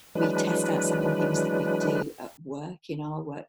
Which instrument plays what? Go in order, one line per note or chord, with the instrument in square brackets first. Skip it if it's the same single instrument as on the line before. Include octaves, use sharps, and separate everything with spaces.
[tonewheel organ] E3 F#3 G#3 D4 B4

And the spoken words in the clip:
We test out some of the things that we do at work in our work,